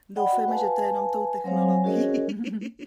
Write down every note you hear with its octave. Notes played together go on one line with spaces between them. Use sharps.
D5 D#5 F#5 G5 B5
F#4
B4 F5 G#5 A5
F#3 C4 C5 C#5 F5 G#5
C#4 F#4 G#4 A#4 C#5 D#5